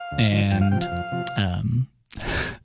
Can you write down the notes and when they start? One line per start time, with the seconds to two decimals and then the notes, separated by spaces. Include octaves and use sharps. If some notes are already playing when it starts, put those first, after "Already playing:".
Already playing: F5
0.11 D2
0.32 D3 F3
0.51 F2 G5
0.61 F5
0.72 C3 F3 G5
0.82 F5
0.92 F2
1.12 C3 F3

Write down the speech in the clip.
and um,